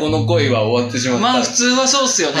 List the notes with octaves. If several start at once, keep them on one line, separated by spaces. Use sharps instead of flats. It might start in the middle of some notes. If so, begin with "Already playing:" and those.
A2